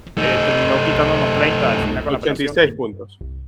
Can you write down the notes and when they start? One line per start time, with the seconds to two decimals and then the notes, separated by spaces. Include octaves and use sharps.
0.18 A3 D#4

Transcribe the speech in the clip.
eh, terminó quitándonos 30 al final con 86 la 86 puntos.